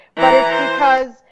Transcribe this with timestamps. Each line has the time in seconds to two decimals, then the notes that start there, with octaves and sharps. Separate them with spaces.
0.17 E3 A#5
0.52 C5